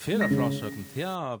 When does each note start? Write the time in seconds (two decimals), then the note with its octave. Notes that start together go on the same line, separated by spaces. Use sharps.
0.12 G#3
0.21 A#6
0.30 C#3